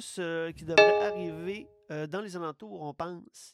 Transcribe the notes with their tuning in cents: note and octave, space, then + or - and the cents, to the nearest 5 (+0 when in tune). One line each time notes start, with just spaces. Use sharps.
G#4 +0 D#5 +0 G#5 +0